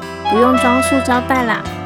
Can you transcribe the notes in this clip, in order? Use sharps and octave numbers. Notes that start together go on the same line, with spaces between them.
G#5
F#4
D5
E5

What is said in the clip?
不用装塑胶袋啦，